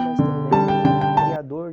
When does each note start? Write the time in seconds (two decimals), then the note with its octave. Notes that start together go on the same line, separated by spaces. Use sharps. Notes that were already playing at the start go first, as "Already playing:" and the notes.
Already playing: B3 G5
0.19 D3
0.51 G3 A5
0.68 G5
0.84 D3 G5
1.01 G5
1.17 A5